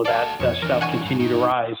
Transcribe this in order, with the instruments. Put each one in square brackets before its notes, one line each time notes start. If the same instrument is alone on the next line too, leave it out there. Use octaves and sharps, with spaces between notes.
[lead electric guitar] F#4 A4 [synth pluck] D5 F5
[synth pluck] F2 B2 [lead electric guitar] C#5
[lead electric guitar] E3 D4 [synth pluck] A#4
[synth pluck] F#5 G#5 C#6
[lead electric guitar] G2
C2 D#4